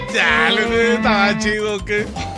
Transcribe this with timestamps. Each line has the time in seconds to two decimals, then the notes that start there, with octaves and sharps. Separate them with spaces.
0.23 A#3
0.82 A3